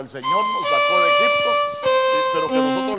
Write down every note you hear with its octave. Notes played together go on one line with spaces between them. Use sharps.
C6
D5
C5
C4